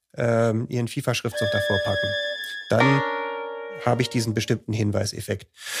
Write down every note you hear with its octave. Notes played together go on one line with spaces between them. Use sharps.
D5 G#6 A6
C#4 D4 A#4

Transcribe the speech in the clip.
ähm, ihren FIFA-Schriftzug davor packen. Dann habe ich diesen bestimmten Hinweiseffekt.